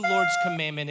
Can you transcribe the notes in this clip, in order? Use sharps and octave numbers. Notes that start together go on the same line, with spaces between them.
F5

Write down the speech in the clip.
Lord's commandment